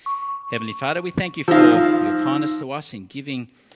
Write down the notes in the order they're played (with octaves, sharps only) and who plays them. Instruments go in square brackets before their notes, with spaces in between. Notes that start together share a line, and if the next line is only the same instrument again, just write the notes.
[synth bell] C#6
[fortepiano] F3 F5 [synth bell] D#4 E6